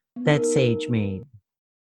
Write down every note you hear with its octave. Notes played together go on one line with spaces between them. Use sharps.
B3
D#4
A#4